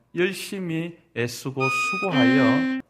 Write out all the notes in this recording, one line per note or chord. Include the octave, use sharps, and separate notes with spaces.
D#6
C4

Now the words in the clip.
열심히 애쓰고 수고하여